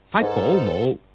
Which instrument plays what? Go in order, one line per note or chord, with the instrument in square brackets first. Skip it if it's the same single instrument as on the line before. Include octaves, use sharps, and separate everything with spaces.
[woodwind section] G#2 [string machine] A4 [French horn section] B4 C5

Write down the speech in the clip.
phái cổ mộ